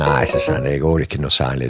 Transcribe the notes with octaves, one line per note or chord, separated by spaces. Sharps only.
A#2 B4
A#2
D#5
B2 C#5
D#3